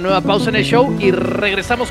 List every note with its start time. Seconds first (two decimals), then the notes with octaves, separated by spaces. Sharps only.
0.09 E3 D4
0.24 E3 C#4
0.40 C#3 B3
0.57 C#3
0.71 E3 C#4
0.87 E3 A3
1.03 A2 B3
1.18 A2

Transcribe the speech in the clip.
nueva pausa en el show y regresamos